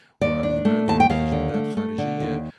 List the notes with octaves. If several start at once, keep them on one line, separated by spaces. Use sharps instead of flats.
D#2 D5
D4
A3
D#2 A5
G5
D#2 F5
D3
A3
A3
D3
D#2